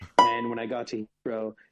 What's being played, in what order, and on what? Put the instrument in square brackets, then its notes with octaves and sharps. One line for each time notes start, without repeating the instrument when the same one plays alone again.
[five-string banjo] B5